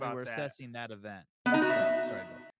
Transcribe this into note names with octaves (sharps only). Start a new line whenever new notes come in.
B3
D#4
F#4
E5